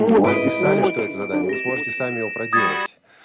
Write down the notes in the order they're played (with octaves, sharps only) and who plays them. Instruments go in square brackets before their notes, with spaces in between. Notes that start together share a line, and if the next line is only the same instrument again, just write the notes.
[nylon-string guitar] E4 B4 D#5 [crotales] D7
[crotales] A#6 E7
[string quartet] G3 F#4 B5 [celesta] D#6 G#6 A6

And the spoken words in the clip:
Ну, Мы описали, ну, что это задание. Вы ну, сможете сами его проделать.